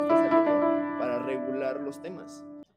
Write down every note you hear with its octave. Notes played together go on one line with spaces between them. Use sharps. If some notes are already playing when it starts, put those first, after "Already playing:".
Already playing: D4
E4
E4
D4
E4